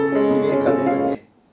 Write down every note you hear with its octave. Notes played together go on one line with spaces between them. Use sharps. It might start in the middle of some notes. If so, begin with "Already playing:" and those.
Already playing: C#3 A4
G#3 C#4
C#3
G#3 C#4
C#3 A4
G#3 C#4 F5